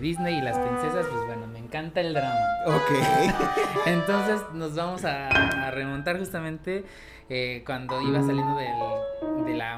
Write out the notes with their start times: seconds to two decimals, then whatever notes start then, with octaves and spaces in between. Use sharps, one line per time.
0.16 G5
0.51 B3
0.97 A#4
2.15 F5
2.69 G#4 B4
3.00 E4 A4 G5
3.31 G4 D5 D#5 F#5 G#5
3.74 E4 D5
4.09 F#4 A4 B4 D5 D#5
5.31 G6 D#7
7.89 B5
8.04 C#3
8.38 A5
8.66 G#5
8.81 C#5
9.22 D#4
9.39 D#4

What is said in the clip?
Disney y las princesas, pues bueno, me encanta el drama. Ok. entonces, nos vamos a, remontar justamente eh, cuando iba saliendo de la